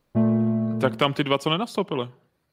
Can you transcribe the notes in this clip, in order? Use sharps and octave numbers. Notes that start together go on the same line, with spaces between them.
A#2 A3